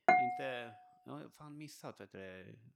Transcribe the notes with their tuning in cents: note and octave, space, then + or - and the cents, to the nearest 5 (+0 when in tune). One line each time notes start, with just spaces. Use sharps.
F#5 -20